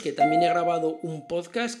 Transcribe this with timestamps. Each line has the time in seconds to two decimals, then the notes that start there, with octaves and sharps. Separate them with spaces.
0.20 F5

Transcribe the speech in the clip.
que también he grabado un podcast